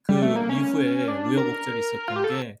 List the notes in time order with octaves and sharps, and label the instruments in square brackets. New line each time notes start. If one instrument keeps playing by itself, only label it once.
[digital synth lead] G3
A3
A#3
C#4
D4
A#4
F4
G4
A4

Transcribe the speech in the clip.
그 이후에 우여곡절이 있었던 게